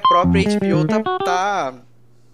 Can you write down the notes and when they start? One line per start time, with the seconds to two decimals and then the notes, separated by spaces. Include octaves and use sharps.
0.05 C6
0.24 F2
0.46 G#3
0.61 G3
0.73 D#3
0.89 A3
1.06 F#4
1.20 G4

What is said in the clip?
própria HBO tá, tá